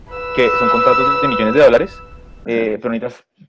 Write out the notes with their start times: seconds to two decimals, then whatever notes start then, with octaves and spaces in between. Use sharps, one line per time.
0.13 B4 E6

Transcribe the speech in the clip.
que son contratos de millones de dólares, eh, pero necesitas